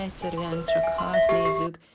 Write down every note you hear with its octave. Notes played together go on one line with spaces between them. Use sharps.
G#5
C6
B4
E5
G#5
C6
E5
G4
G4